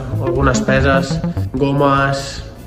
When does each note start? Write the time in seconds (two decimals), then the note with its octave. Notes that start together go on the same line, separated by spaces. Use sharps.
0.13 A2
0.27 F4
0.41 C#2
0.54 A3
0.68 G#3
0.80 E2
0.94 F3
1.10 E3
1.24 F3
1.37 G2